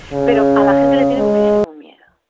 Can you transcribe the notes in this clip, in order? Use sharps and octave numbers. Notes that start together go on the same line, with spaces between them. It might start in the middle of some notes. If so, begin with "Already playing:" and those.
C#3
G#3